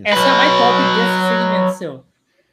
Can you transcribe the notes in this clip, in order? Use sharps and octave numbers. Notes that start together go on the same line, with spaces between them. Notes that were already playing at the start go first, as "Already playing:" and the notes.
F#3 B4